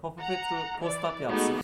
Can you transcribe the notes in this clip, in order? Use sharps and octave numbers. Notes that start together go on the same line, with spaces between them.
F#5 A#5
E3 D5
G#3 A3 B3 D#4 F#4 G4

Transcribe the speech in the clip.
Papa Petru post-up yapsın.